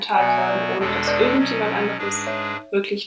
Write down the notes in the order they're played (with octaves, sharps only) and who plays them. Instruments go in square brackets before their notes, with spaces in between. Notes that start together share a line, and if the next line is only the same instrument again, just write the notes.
[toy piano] G#5
[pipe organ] B2 F#3 B3 F#4 [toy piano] D5 F#5
[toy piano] E5 G#5
C#5 E5
B4 D5
[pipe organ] E2 B2 G#3 D4 A4
[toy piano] B4 D5
[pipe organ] B2 F#3 C#4
G#2 G#3 D4 G#4 B4
[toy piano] C#5 E5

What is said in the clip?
Tag haben, ohne dass irgendjemand anderes wirklich